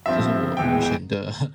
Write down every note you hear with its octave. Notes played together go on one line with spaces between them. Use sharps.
G2 F3 C4 E5
E2 E3 G#3 G5
G5